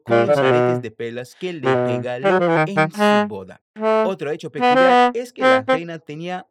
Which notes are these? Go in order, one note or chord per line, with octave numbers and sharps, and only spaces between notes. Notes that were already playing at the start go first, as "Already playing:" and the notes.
A#2
D3
C#3
C3
B2
C3
B2
G3
F#3
F3
E3
D#3
D#3
G#3
A3
B3
C4
B3
C4
C4